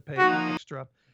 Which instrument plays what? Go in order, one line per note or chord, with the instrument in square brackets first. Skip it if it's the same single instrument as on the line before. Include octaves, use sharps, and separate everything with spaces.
[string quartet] F3 A#3 D#4 [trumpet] F#4